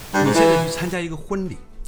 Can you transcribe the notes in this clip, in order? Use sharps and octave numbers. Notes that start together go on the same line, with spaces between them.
G2
G#2
E3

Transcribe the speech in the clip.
你现在去参加一个婚礼，